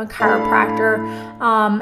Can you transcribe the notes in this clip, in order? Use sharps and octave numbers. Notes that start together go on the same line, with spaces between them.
A2 A3 D4 A4 F5 B5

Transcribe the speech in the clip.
a chiropractor. Um,